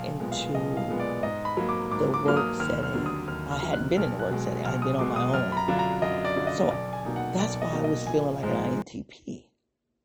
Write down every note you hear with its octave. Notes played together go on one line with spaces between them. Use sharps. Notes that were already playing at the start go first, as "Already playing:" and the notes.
Already playing: B1 F5
A#2 G#3 B3
F5
B1 D#5
F5
A#2 G#3 B3
D5
G#2 D#5
B5
F#3 A#3
D6
G#2 D6
D6
F#3 A#3 F6
D#6
D#2 F6
F6
D3 F#3
D#6
D#2 F6
F6
D3 F#3
F#6
B1 F6
F#6
B2 G#3
B1 F6
D#6
B2 G#3 D6
D#6
F#2 F6
B5
A#5
D3 F#3 D4 F4
A#5
F#2 D#5
D5
D3 F#3 D4 F4
D#5
B1 D5
G#5
B2 A#3 D#4
F#5
B1 D5
D#5
B2 A#3 D#4
D#5
A#1 G#5
G#2 F3 G#3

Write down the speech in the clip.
into the work setting, I hadn't been in the work setting. I had been on my own. So that's why I was feeling like an INTP.